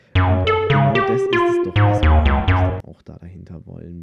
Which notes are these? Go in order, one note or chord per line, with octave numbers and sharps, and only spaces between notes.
F#2
A4
C#3
G4
F4
G#2
D#2
C#2
F#2